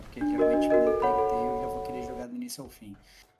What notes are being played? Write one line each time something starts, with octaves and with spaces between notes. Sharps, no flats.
D4
F#4 A#4 D#5
D4
F#4 A#4 D#5
A4
C#5 F#5 B5
A4